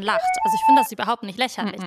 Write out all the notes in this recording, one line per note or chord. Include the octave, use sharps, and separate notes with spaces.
E5
F#5
A5
A5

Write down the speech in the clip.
lacht. Also ich finde das überhaupt nicht lächerlich, -mm.